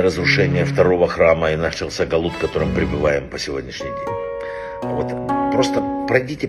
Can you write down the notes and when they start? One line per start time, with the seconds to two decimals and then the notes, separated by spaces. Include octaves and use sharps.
0.12 C#3
2.25 E4 A4 E5
2.54 C2 F#2 A#2 A#3 G#4 B4
3.80 C#5
4.07 A#4
4.82 B2
5.29 C#4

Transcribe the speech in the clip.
разрушения второго храма и начался галут, которым пребываем по сегодняшний день. Вот просто пройдите